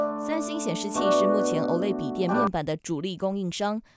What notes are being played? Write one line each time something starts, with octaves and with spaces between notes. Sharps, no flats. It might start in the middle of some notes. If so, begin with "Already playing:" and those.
Already playing: D3 A3 D4
B2 A3 D4 F#4
A2 G3 D4 G4